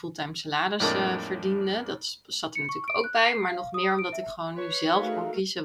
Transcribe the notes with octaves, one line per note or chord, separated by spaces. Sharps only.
F2 A2 G#3 A#3 D4
C#7
C#6
D7
F#6
C7
F5
D#6
D7
E5
B4 C#5
A3 D#4 F#4 G#4 A#4 F5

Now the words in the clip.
fulltime salaris verdiende. Dat zat er natuurlijk ook bij. Maar nog meer omdat ik gewoon nu zelf kon kiezen